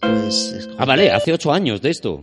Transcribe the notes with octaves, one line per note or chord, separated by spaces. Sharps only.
A3 E4 B4 C5
D5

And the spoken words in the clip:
pues es- Ah, vale, hace ocho años de esto.